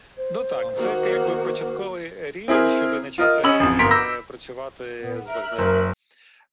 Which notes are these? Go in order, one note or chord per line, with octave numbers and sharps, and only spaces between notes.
C5
D#3 A#3 F#4
C4 E4 G#4 A#4
F4 A#4 D#5
C#4 D#5 B5 E6 F#7
A1 F2
G1 A#3 A#5 C6 B6 D7
B5 D6 E6 G6 A#6
A#2 B3
A#4 E5 F#6
F#1